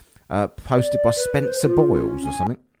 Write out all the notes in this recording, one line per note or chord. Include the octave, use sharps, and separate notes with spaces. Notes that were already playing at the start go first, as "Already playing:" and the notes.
D5
B4
C5
F4
C#4
G#5